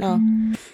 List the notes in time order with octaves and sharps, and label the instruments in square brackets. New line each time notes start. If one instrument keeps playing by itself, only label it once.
[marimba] A3